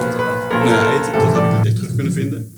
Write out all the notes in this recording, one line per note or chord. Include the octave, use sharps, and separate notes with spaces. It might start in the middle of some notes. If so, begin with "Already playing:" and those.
Already playing: B1 A#2 F3 A#3 B4
B4
B1 A#2 F3 A#3 A#4
A4
A#4
A4
C#2 C3 E3 A3 A4
D5